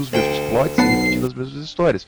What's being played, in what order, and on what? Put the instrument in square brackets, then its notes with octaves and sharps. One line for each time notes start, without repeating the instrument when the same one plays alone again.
[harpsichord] D2 G5
[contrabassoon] B1 [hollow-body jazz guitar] B3 F#5 A5 [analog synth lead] C7